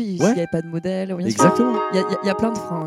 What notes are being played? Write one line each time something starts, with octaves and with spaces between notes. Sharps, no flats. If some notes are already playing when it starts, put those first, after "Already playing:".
G5
D#4 F#4 G#4 D#5
G#4 A#5